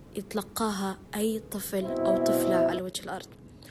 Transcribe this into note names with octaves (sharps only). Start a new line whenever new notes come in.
B2 C4 E4